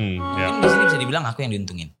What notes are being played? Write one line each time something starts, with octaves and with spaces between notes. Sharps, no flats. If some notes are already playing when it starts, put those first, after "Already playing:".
C#4 C#6
G2 F#3 B4 C5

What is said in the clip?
Hmm, Mungkin di sini bisa dibilang aku yang diuntungin.